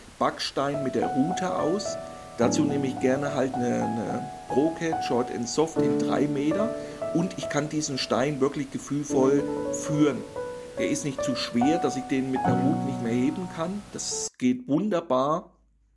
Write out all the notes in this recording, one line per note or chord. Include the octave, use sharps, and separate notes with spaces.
E5
F#5
F#5
C#5
D5
E5
A2 F#3 B3 D4 G#5
F#5
F#5
D5
E5
F#5
G#5
F#5
G#5
F#5
D3 A3 D4
D5
E5
E5
E5
D3 A3 D4 A4
B4
A4
B4
C#5
C#5
B4
B4
C#5
D5
F#5
G#5
B2 F#3 C#4 F#5
A4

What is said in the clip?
Backstein mit der Rute aus. Dazu nehme ich gerne halt eine, eine ProCat Short and Soft in drei Meter und ich kann diesen Stein wirklich gefühlvoll führen. Der ist nicht zu schwer, dass ich den mit einer Rute nicht mehr heben kann. Das geht wunderbar